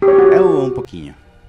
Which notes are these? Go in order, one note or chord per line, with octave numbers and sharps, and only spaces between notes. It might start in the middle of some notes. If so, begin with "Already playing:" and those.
G4
C#5
G4
F#4